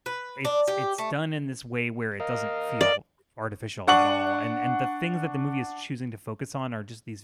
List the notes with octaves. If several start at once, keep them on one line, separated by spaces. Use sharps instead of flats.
B4
D4
G4
A3
A#4 D#5 F5
D5
D4 F#5 C#6 F#7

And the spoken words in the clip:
it's it's done in this way where it doesn't feel artificial at all. And and the things that the movie is choosing to focus on are just these